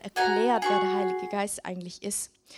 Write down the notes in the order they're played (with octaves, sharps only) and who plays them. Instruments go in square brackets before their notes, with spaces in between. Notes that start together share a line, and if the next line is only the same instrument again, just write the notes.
[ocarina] F#4 [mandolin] F#5 G#5 A#5
[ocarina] F#4 [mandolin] G#4 F#5 C#6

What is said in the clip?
erklärt, wer der Heilige Geist eigentlich ist.